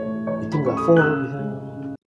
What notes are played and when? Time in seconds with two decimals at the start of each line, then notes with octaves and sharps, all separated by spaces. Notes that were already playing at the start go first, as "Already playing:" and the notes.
Already playing: E3 A3 C#5
0.27 E3 C#5
0.52 B5
0.65 C#4 C#6
0.77 D#6
0.97 F#6
1.01 C#3 E6
1.38 G#3
1.76 C#3